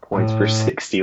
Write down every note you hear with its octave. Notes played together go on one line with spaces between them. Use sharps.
A2